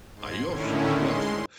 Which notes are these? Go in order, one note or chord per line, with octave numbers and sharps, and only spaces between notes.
G#2 C6 G#6
A2 D3 D#3 C#4 E4
G#3 C6